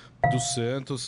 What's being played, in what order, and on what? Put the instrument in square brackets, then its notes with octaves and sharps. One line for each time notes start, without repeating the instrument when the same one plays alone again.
[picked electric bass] C3 D#3 [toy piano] F5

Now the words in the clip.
do Santos.